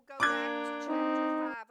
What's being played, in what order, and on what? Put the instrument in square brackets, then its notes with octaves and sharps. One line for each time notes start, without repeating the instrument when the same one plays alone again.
[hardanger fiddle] A#3 D4 [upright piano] D6 F#6 G#6
[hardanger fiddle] C4 [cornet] D#4